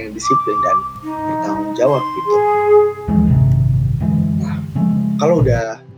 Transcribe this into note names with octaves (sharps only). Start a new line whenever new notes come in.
D6
D#4
C6
G#4
D2 E3 F3 G#3
A1 G2 C3 D#3
F#2 D3 E3 G#3
C#3 F3 G#3 A3
A1 B2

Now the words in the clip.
yang disiplin dan bertanggung jawab gitu. Nah kalau udah